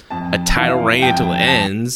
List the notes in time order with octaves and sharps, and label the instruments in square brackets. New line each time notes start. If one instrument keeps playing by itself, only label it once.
[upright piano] F2 A5
E3 F5
F2 G5
A5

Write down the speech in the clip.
a title reign until it ends.